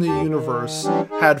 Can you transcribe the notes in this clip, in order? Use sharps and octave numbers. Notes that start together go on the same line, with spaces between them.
E2 G4 A5
D#3
E3 F#3 G3 C#4 D4 G4
D#4 G#4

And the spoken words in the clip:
the universe had